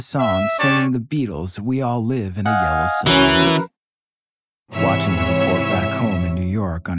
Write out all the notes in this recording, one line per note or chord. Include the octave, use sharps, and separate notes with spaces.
E5
C#4 D4 G4 C#5 D5 A5
D#5 F5 F#5 G#5
E3 C#4 F#4 A#4 B4
G#2 C3 E3 C#5 E5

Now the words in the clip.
song singing the Beatles' We All Live in a Yellow Submarine. Watching the report back home in New York on